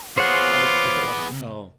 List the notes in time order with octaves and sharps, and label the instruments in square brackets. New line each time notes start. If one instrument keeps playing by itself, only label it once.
[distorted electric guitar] B3 G#4 [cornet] F4 [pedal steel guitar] C5 C#5 F#5 [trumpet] D6